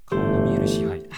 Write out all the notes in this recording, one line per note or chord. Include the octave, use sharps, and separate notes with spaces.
G1 E3 A3 G4 C6